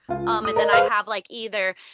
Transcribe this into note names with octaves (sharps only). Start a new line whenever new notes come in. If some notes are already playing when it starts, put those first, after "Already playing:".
C#2 F4
A3 D#6
A#4 D5 D#5
G#4 B4 C5 F5